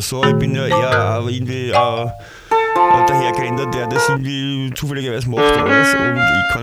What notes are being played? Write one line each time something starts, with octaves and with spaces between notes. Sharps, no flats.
A#2 D#3 A3 F#4 G#4
C5 A5 D6
G#2 A#4 D#6 F6 F#6
D5 F#5 G#5 C#6
F5
A4
F3
A#4
D3
C#4
F5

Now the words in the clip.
so. Ich bin ja eher irgendwie äh, äh, dahergerendert, der das irgendwie zufälligerweise macht alles und ich kann